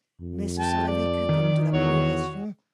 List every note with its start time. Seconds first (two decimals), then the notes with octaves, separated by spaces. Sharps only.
0.21 F2
0.59 G5 A5
0.88 D5
1.29 D#3
1.74 E2 F#4 C#5